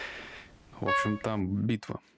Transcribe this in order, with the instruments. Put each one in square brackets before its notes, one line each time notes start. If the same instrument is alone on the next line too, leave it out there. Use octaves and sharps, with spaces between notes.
[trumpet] C#5